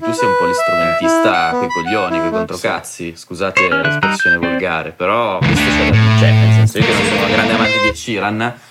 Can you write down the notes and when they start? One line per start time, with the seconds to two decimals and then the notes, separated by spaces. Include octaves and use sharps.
0.01 E4
0.18 B4
0.58 E5
1.03 E4
1.33 F#5
1.52 B3
1.70 B5
1.86 F#5
2.10 E4
2.32 A3
3.57 C5 C#5
3.72 C#4 F6
3.84 D3 E5 F#6
4.03 G3 D#4 A#5 E6 F#6
4.20 G6
4.43 C4 C5 D5
5.42 C#2 E3
5.56 D3 A3
5.93 A2
6.81 A3 A#3
7.64 C5